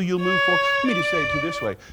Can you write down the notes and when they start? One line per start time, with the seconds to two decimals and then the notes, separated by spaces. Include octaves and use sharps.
0.21 C#5
0.88 D5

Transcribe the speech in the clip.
you'll move for? Let me just say it to this way